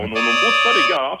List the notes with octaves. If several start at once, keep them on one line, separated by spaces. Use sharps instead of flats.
C#5 D5 D#6